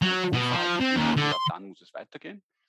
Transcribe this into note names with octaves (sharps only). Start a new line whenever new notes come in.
F#3
B2
F3
C4
D#2
D3
C6